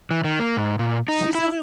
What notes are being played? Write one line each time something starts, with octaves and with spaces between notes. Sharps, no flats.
E3
D#3
A#3
G#2
A#2
D#4
E4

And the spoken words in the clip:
시작을